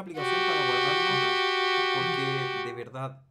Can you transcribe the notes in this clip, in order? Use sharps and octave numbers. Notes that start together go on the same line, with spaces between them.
F#4 G4